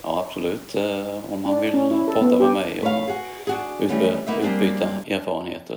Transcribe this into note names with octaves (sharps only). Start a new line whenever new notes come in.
D4
C#4
E4
A4
B3
G4
A3 B4 C#5 D#5 F5
F#4 G#4
D4 F#4 G#4
E3 F3 G3 A3 B3 C#4
A#3 B3 D#4 E4 E5
G3 A#3 C4 D4 G#4